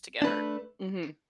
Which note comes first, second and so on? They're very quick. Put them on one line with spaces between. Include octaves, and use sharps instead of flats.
D4 B4 A3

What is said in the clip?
to get hurt. hmm